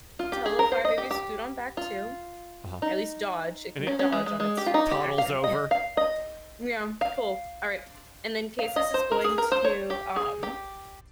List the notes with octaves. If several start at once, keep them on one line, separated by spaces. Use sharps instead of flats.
F4
G4
G#4
A#4
C5
D#5
G4
G4
F4
D#4
C#4
C#4
G#3
G#3
G#3
G4
F4
D#4
G4
F5
D#5
F5
D#5
F5
F5
D#5
C5
A#4
G#4
A#4
C5
C#5
G4
G#4
G4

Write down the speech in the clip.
tell little fire baby scoot on back too. Uh-huh. Or at least dodge. It can it dodge on its Toddles action. over. Yeah, cool. All right. And then Casus is going to um